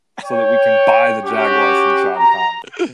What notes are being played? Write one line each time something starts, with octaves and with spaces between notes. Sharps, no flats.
C#5 G5
C#4 F#4 G4
A#5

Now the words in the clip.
so that we can buy the Jaguars from Rashad Khan